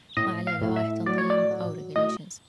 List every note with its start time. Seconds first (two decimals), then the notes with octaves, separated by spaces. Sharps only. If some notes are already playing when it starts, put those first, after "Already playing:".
0.17 A2 D#5
0.47 F5
0.62 A2
0.76 E5
1.06 F#3 D5
1.18 C#5
1.30 D5
1.51 F#3
1.96 A2 D#5